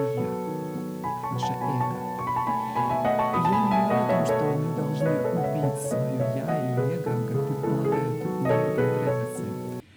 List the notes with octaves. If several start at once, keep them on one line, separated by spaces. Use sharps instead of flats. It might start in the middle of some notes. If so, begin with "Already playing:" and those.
Already playing: A4 C#5
F#3 B3
D#3
F#3 B3
B2 G#5 B5
A5 C#6
F#3 B3
F#5 A5
B2 G#5 B5
A5 C#6
F#3 B3
B2 C#6
B5
A5 C#6
A3 G#5 B5
B2 G#5 B5
E5 G#5
A3 D#5 F#5
A5 C#6
B2 B5 D#6
A5
G#5 B5
A3
E5 G#5
B2 D#5 F#5
C#5 E5
A3
A4 C#5
B2
G#3 B3
C#5
B2 B4 D#5
B4
A4 C#5
G#3 B3 F#5
C#5 E5
C#3 A4 C#5
C#5
F#3 A3 B4 D#5
C#3 C#5 E5
F#3 A3 D#5 F#5
C#3 G#4 B4
E3 G#3 A4
C#3 G#4
E3 G#3 A4
G#4
D#3 A4
F#3 B3
D#5
D#3 A4 C#5
F#3 B3 G#4 B4
B2 A4 C#5
F#3 B3
B2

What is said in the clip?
«я», наше эго. Я не говорю о том, что мы должны убить свое «я» или эго, как предполагают некоторые традиции.